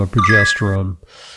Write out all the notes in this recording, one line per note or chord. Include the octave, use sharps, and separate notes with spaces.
D6
B6
G#6